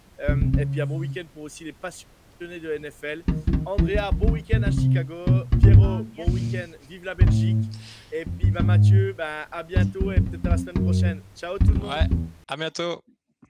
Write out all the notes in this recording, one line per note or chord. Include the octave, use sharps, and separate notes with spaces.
C#3
C3
C#3
D#3
E3
D#3
E3
D3
D#3
E3
D#3
A#2
C#3
C3
B2
A#2
A2
G#2
A2
A#2
G#2
A2
F2
G2
G#2
G2
F#2
F#2
F2
E2
F2
F#2
G2
F#2
F2
F2
E2